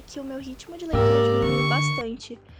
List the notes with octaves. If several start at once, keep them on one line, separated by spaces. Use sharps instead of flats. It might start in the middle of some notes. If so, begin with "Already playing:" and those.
G#2 A#3 G4 A#4 D5 E6
D3 C#6